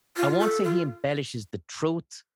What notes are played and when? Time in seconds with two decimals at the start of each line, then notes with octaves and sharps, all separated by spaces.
0.16 F4
0.40 A4
0.64 F4